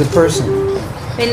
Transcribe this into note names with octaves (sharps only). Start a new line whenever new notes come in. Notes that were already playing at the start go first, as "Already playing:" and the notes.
G4
A4
G4
G4